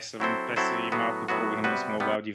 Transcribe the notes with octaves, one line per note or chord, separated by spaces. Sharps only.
F#3 C4 E4 A4 C5
F#3 C4 E4 A4 C5
A2 F#3 B3 F#4
A2 F#3 B3 F#4
C3 G3 B3 F#4 B4
C3 G3 B3